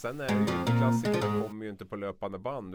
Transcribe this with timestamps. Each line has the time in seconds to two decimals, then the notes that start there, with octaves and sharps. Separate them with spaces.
0.28 G#2 G#3
0.47 F2 F3
0.67 A#2 A#3
1.05 G#3
1.14 F3
1.21 G#2 G#3